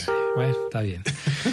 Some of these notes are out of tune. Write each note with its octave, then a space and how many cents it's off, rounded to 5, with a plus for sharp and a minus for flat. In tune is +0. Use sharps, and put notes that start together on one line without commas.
G4 +10 A#4 +0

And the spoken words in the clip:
Bueno, está bien.